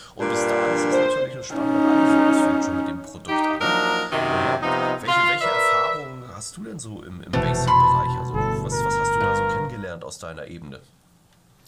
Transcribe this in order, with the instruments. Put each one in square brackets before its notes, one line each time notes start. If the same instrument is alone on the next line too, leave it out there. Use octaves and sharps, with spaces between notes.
[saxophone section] G2 A#2 D4
[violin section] C5
[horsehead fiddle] C#4 D#4
[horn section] D#4 G4
F3 F#3 A#3 D4 D#4 A#4
F#2 C3 D#3
C3 F3 B3 D#4
F4
A#4 B4 D5 E5
[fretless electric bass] F1 E3 C4 [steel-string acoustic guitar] B2 [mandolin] A3
[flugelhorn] A5 [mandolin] B5 C6
[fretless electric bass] G1 A2 [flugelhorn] A4
[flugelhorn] A#4
[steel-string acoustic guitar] G2